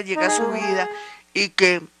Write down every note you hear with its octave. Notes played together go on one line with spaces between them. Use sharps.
D#4
G#4
A#3
A3
G#4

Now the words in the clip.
llega a su vida y que